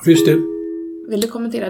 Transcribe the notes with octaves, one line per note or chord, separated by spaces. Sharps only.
E4 G#4